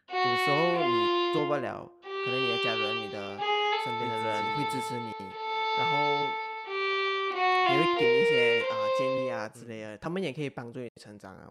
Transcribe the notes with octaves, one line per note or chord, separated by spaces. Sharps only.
F#4
F4
G4
G#4
A4
A4
G4
F#4
F4
A#4
C5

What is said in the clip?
有时候你做不了，可能你的家人、你的身边的人会支持你，然后也会给你一些啊建议啊之类的，他们也可以帮助你成长啊。